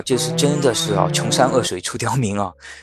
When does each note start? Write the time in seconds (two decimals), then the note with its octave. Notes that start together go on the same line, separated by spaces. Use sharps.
0.11 B2 D#3
0.30 E3
0.48 F3
0.67 E3
0.85 D#3 F3
1.10 D3
1.34 D#3